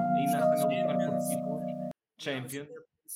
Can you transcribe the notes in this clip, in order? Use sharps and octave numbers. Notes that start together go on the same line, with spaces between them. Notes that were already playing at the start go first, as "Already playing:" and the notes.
Already playing: D#3 F#3 B3 F5
D#5
D#3 F#3 B3 D5